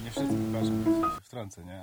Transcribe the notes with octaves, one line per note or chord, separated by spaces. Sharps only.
C#4
A2
A2
E4
D#6